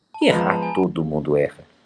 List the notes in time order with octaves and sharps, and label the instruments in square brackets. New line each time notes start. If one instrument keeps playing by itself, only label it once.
[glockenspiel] A5
A#5
[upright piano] F3 G#3 B3 [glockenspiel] B5
[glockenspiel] A#5
A5
G#5